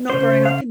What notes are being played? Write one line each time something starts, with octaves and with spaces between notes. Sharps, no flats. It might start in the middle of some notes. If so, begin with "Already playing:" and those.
C#3 A3 C#4 C5
F5